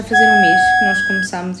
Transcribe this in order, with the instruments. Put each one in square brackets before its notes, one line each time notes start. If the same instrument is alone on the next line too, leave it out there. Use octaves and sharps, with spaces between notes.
[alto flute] F#5 [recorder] G#6